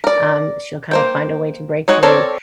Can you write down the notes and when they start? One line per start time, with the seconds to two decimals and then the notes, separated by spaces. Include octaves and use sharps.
0.04 A#4 D5
0.91 A#3 C5 G5
1.88 G#3 D#4 F#4 C#5 D#5
2.03 C4 A4 A#4 C#5 D5